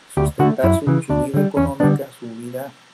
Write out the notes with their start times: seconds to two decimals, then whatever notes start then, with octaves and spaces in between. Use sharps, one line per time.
0.17 D2 G4
0.39 D3 F#4
0.43 A3
0.63 F#2 E4
0.87 C#3 E3
1.09 D2 D4
1.34 D3 G3
1.57 E2 C#4
1.80 D3 G3 B3 D4